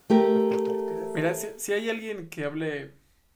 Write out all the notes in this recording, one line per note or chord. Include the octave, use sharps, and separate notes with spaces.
A3 G4 A#4